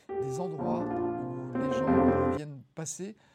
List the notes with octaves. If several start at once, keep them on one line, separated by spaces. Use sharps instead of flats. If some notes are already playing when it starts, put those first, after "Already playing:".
G4
A#1 A#2 F3
D4
F4
C4
C4
F2 C3 G3 C4
D4
C4